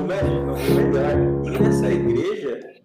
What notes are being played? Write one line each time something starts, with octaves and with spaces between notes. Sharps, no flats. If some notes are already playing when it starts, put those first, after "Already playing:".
C#2
C#3 F3 G#3
C#2
C#3 F3 G#3
A#2